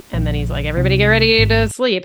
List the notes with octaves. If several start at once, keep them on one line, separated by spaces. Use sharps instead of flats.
A#1
C2
G#1